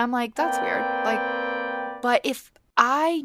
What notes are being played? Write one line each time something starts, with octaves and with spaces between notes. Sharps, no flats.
A#3 C4 B4 D5 G5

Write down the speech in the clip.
I'm like, That's weird. Like, but if I